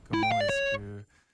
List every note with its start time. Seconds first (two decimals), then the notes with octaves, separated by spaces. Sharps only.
0.14 E4
0.23 G5
0.32 F5
0.41 D5
0.49 C#5